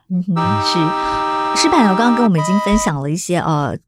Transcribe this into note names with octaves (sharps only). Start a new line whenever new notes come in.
D#4 G4 E6
D#5 B5